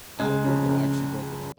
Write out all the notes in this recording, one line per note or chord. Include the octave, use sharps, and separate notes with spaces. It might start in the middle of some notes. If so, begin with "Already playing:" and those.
C#2 G#3
C#3 F3
C#2